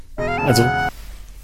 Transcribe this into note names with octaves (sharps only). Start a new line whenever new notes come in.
E1 D#5
F5
C#3 A5
F#5
E1